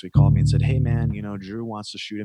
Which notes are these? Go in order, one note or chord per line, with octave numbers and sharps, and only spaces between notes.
C#2 A2 D3